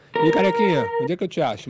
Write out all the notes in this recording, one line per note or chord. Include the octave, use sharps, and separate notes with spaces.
A#4